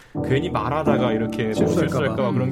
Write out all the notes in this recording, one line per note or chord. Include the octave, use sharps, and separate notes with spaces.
E1 E2 D3
B1 A2 A3 D4
F#1 F#2 E3 D4